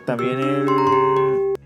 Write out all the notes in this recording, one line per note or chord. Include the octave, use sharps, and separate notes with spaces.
G4 E6
D4 E6
G4 C6
A#5
C6
G4
G4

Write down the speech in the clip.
también el,